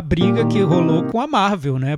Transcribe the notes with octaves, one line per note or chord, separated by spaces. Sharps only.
A#2 G4
D#3
G4
C3 D#4
A#3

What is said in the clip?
briga que rolou com a Marvel, né?